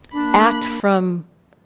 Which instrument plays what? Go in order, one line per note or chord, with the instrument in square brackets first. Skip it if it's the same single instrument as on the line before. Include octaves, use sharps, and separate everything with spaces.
[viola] A#3 B5 [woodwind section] D4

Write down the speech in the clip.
act from